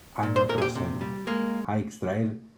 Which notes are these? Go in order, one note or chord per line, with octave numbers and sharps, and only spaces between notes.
A#2
C5
A#2 A#4
G#4
G4
C3
G3
G#3 A#3